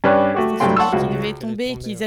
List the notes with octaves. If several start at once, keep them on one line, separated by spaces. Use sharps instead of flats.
G2 C#4 D4 G4 B4 F#6
A3 F#4 G4
C2 G2 F#3 A3 G5 C6
F#5 A5 C6 C#6 E6
C#2 F#4